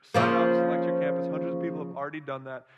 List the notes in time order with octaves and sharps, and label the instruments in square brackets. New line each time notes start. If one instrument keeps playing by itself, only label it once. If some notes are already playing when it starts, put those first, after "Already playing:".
[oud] C#3 F3 A#3